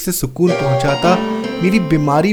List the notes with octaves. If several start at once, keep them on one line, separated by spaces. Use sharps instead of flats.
G4 A#4 C#5 D#5 F5 G5
F#5 A#5
F2 G3 A3
C4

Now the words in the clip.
से सुकून पहुंचाता, मेरी बीमारी